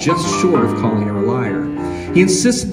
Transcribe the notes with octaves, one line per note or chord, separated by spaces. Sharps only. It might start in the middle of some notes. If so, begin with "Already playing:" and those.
Already playing: F3
C6
G2
D6
G#2 D#6
G#2
G3
D3
F2
D3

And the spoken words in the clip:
just short of calling her a liar. He insisted